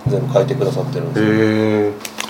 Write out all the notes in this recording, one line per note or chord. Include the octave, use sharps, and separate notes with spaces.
C3 D#3 A#3